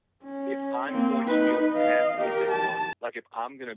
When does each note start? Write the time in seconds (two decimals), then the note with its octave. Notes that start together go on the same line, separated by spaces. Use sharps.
0.23 C#4
0.90 A#3 C4
1.27 D#4 B4
1.72 D#5 F5
2.18 G4 A#4
2.51 A5